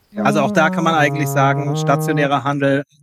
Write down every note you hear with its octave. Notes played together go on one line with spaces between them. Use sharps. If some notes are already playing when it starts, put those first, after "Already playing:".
G#3
G#3
F#3
C#3
C#3
D#3